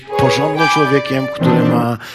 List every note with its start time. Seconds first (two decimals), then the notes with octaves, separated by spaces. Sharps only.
0.11 G#4 B4 C#5
0.57 G5 G#5 B5 D6 G6
0.88 D5
1.39 A#2 D#3 E3 C4 D4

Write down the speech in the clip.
porządnym człowiekiem, który ma